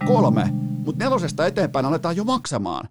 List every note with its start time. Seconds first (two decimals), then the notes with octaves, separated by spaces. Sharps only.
0.01 C3 D#3 G3 G#3 D4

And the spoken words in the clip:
kolme, mutta nelosesta eteenpäin aletaan jo maksamaan.